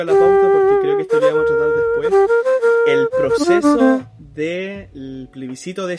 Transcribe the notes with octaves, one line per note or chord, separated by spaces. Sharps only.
G4
A#4
C5
A#4
A#4
G4
A#4
C5
A#4
C5
A#4
D4
F4
D4
C4